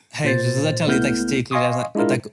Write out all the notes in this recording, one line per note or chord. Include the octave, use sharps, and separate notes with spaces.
A#2 C5 A6
C#2 A3 B3 E4 F6 G6
D#5 F5 G#5 C6 C#6 D#6
G#3 D4 E4 F4 A#4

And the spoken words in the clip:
Hej, že sa začali tak stekliť a, a tak